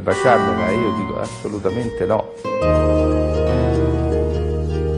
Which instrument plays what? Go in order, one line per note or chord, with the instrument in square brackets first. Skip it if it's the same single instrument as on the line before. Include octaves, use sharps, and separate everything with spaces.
[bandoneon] F#4 G4 B5
[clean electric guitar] A2
[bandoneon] F#3 C6
[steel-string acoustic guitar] A#4
C5
E2 B2 F#4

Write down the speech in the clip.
baciarmela, io dico assolutamente no.